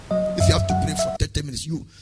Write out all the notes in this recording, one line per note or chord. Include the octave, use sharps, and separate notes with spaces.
F#3 D#5
F#2 E5
F#3 F#5
E5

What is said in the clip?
If you have to pray for 30 minutes, you